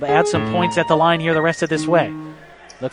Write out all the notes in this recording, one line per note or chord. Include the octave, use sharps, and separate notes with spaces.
G#4
A2
A#5
D5
A#6
D#3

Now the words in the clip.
add some points at the line here the rest of this way. Look